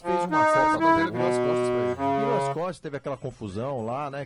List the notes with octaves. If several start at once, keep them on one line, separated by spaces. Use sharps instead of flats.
F3
D#4
E4
B2
C#3